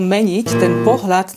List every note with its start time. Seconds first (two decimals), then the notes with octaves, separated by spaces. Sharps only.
0.46 E3
0.50 A#2
0.55 G3